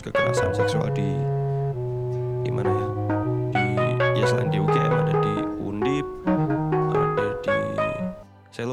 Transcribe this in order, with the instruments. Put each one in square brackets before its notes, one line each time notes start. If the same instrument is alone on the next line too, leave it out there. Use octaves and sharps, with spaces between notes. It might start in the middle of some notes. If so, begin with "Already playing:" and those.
[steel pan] C#5
[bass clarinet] B2
[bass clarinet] F#2 [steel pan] B4
[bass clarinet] G#2
[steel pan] B4
[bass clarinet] D#3
C#3
B2
[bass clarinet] G#2 [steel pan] F#4
[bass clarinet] G#2
[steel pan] D#4
[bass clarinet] B2
[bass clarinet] B2 [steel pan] F#5
[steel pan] D#5
C#5
B4
[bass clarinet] D#3
[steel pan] G#4
B4
G#4
D#4
F#4
[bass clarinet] F#3 [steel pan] D#4
[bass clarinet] D#3
[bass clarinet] C#3 [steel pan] D#4
[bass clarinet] D#3
[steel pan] F#4
G#4
B4
C#5
D#5
[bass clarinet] F#3